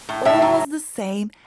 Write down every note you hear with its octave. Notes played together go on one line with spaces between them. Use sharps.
A2
A2 E5
F#3